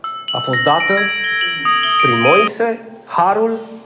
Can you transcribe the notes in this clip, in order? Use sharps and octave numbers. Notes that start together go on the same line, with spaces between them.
E6
F#7
A#6
D7
G#6
G7
F#7
D#6
G7
D7
D#7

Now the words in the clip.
a fost dată prin Moise, harul